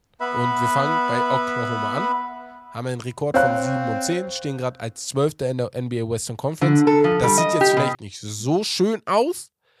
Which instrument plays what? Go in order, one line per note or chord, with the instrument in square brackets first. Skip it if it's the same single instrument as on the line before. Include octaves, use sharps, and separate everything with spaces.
[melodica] B3 B4 E5 B5
[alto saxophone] C4 [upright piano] C#5 F5 F#6
[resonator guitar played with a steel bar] D3
A4
F3
G3
D#5
G4
B2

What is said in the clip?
Und wir fangen bei Oklahoma an, haben einen Rekord von 7 und 10, stehen gerade als 12. in der NBA Western Conference. Das sieht jetzt vielleicht nicht so schön aus,